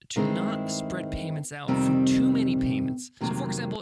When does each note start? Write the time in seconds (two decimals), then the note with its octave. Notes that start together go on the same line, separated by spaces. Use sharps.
0.16 G2 D#3 G#3 C4 E4
1.68 F2 C3 D#3 G3 C4
3.21 F2 C3 D#3 F#3 A#3